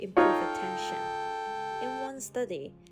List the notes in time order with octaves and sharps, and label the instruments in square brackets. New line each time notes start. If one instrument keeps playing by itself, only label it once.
[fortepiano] D#4 F4 C#5 [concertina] A4 G5